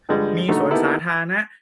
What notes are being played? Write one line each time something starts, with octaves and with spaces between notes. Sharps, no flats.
G2 D3 F3 G3 G#3
A#2 D3 A3 D#4 F#4
A#3 B3 D#4 E4 G4 A4